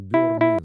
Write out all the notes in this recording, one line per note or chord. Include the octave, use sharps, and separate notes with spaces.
E4
E4